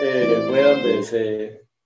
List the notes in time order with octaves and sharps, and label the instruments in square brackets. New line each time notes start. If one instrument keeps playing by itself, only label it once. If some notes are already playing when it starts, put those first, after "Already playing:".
Already playing: [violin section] D5
[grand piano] E3 A3 C4 E4 G4
[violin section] C5
[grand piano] G3 D4 G4 B4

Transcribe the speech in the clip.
fue donde se,